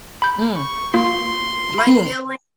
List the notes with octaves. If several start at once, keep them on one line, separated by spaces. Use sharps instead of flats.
B5 G6
C#6
A#3 F4 C6
B5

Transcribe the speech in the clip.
mm. my mm. feeling